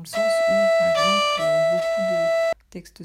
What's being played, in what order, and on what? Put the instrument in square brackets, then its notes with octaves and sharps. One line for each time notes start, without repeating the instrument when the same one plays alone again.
[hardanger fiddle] E5
D5
E5
E5